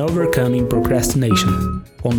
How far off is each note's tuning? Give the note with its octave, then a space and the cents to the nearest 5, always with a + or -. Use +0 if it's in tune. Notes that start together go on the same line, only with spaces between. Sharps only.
G#4 +0 B4 +0
B3 +0 F4 -10
F#3 +0 D#6 +40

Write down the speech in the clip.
Overcoming Procrastination, com